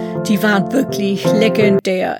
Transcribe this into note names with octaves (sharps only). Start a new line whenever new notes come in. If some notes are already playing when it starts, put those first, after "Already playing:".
Already playing: F3 A3 F4
F3
A3 F4
C3
F3 C4
C3